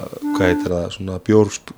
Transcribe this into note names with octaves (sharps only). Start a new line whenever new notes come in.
D4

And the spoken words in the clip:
hvað heitir það, svona bjór